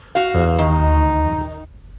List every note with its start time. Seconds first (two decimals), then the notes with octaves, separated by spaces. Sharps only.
0.15 F#4 F5
0.58 D#3 D#4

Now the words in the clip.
um,